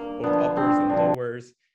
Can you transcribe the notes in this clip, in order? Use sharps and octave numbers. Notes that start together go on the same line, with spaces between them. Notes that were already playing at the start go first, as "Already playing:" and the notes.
Already playing: G2 A#3
D3 F3 B3
G2 C4
D3 F3